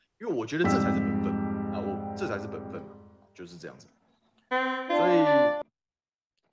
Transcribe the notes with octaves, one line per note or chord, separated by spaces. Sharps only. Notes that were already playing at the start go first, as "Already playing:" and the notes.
F2 G#2 G3 G4 E6 B6
C4
D4 F4
D5